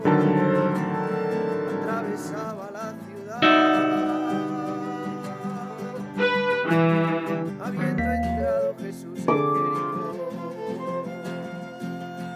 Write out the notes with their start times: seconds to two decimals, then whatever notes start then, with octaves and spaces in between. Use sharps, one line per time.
0.05 D3 D#3 F#3 A4 A#4 A5
3.42 D#4 F#4 D5 E5
6.20 B4
6.65 E3
7.77 D#3 F#3 B3
7.98 D#2 A#3 F5 B6
8.40 C#5
9.28 D3 G#4 A4 D6